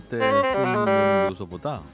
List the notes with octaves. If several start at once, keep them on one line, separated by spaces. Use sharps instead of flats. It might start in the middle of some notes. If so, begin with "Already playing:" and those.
C4
C#4
C4
G3
F#3
G#3
G3